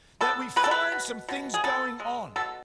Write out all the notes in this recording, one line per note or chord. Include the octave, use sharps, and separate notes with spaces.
B3 A4
G#3 B4
A4
B4
B2
B2
G#4
B3 A4
G#3
B2 A4